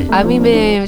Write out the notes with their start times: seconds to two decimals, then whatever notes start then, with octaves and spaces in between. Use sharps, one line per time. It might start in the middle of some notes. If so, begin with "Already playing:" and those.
Already playing: C3 D4
0.09 A3
0.24 F3
0.39 F2
0.54 D4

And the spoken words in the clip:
Sí. A mí me.